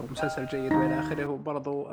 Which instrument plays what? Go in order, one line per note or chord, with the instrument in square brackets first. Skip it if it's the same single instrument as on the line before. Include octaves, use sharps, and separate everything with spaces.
[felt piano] D#5 G5 F6
[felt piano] D#2 A#6 [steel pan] D#4